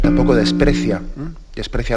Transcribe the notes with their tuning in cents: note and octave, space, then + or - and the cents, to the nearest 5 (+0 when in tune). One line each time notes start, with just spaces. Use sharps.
F3 +15 D4 -5